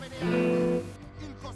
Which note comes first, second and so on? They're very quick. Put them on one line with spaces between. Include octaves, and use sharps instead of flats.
F3 A3 B3